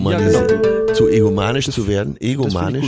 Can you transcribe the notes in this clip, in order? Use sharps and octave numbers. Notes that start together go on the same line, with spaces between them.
A3
B3
A3
G3
A3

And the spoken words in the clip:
ja, genau, zu egomanisch das, zu werden, egomanisch.